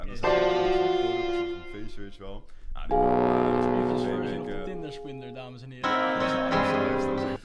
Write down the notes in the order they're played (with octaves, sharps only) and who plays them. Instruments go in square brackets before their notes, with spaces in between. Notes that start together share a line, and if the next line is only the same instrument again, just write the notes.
[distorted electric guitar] F4 A5 [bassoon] F#4 [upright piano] C5 D5 C7
[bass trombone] B1 [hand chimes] G#4 F5 G#5
[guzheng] C4 D#4 E4 A#4 E5 F#5
C4 C#5 D#5 E5
G2 E3 G3 G#3 C4 G#4
G2
G4